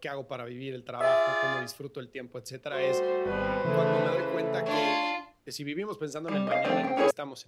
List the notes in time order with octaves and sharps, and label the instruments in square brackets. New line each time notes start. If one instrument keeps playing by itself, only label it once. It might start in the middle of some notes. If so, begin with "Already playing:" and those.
[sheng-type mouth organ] F4 G#4 D5 [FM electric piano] E5
[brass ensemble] G3 A3 F#4 [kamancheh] C5
[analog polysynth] G#1 [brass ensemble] B2 G3 [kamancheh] B4 C5
[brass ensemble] D2 A3 [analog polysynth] C#3 E3
[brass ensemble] A3
[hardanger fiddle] D4 F4 [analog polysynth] C#5
[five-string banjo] G3
D#5 F5
F3 A3 C4 D4 G4
C4 G5
C#4 E4 G#4 C5 C#5